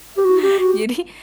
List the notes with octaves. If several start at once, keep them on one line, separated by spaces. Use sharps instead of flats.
G4
F#4
G4
F#4